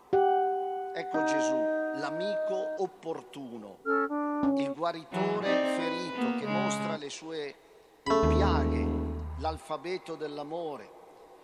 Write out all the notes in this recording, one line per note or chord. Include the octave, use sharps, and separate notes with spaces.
G4 F#5
D#4
C#4 A4 F6
D4
C#4
E3 F#3
C4 D#4 D5
B4
A#3 B3
C#3 G#3
C#3 A3 B5
E1 D#2